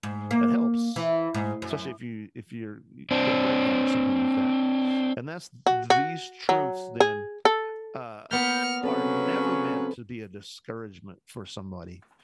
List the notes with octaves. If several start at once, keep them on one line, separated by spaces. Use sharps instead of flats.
G#2
A#3
E3
G#2
F#2
C4 D4
F#4
F#4
F#3
G#4
A4
A#3 B3 A#4 A5 B5 F6 G6 C#7
C#3 F#3 C4 C#4 A4 B4